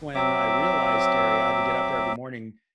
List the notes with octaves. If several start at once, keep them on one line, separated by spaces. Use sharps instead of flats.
F#3 C4 E5 D6